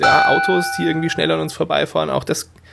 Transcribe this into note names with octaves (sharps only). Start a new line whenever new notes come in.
G5 E6 F#6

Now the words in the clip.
Ja, Autos, die irgendwie schnell an uns vorbeifahren, auch das